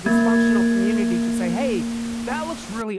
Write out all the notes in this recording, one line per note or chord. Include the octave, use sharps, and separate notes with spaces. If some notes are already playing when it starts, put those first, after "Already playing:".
A#3 G#6 A6